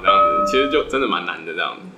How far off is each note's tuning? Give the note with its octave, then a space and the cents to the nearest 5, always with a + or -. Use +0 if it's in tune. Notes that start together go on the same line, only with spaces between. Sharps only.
D5 +15 D#6 +45